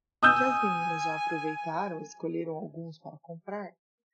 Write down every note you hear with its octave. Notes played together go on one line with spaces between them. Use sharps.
G#5 D#6 E6 G6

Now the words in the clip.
que as meninas já aproveitaram e escolheram alguns para comprar,